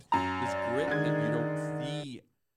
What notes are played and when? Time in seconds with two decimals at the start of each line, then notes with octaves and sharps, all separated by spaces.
0.12 F#2 A#5
0.46 D5
0.88 D3 D#3 G#3 G#6